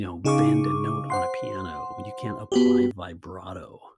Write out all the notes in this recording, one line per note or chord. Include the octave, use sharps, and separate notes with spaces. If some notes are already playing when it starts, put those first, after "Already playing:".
C#3 D#4 G#4 F5 C#6 D6
C5 F#5 C6
B3 F#4 G4